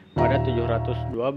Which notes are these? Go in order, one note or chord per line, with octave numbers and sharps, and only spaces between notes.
D#2 A#2 E5 A#5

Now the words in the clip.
pada 712